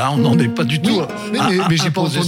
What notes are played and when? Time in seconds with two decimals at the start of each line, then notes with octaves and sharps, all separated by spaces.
0.17 A#3
0.84 B1
1.09 G#3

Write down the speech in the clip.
hein. On n'en est pas du tout mais- à, mais- à mais j'ai pas entendu.